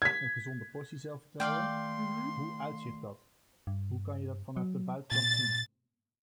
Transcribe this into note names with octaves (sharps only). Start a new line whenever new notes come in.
G#6 B6
D#3 A3 D5 F5 G5 C6
G2
F#3
A#2 A6